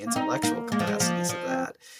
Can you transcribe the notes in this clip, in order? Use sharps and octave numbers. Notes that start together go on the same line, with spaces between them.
A#3
C4 D#4
A#3 D#4
G#3 A#3
F3
G#3
F3 A#3
F3
C4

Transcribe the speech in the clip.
intellectual capacities of that.